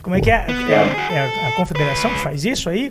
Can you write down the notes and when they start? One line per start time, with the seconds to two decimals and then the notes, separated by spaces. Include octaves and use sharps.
0.49 B3
0.72 D3 C4
0.94 F#4 G#4
1.10 A4
1.75 C#2 B4